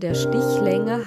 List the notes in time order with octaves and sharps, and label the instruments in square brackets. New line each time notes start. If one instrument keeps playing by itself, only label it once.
[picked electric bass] C3 [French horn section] C4 D4 [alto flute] A#4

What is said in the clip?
der Stichlänge